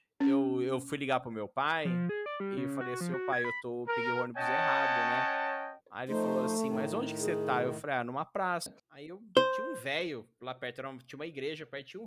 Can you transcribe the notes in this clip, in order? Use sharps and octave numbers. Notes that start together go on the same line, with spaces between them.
C#4
F3
G#4
D5
G3
C#3
F#4
F3
F#4
G#6
B5
A#4
C#4 C#5 D#5 F#5 G5 A5
F3 A3 D#4 C5
A2 D#3
G#4
C5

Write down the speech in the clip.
eu, eu fui ligar pro meu pai e falei assim, ô pai, eu tô, peguei o ônibus errado, né? Aí ele falou assim, mas onde que você tá? Eu falei, ah, numa praça. Aí eu tinha um velho lá perto, era uma, tinha uma igreja perto, tinha um